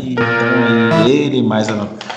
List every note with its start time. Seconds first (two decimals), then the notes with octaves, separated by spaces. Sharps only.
0.18 A#2 A#4
0.91 E3